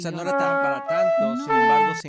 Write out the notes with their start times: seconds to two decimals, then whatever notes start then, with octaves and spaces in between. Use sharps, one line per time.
0.24 C#4
0.88 E5
1.49 A4